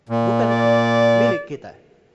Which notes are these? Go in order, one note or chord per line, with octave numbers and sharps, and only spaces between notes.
A#2
D5